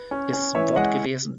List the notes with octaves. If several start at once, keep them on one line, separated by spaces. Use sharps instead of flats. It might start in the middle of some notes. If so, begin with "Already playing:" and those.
Already playing: B4
C#4
C#4
E3 C#5 E5
G#3 D#5 F#5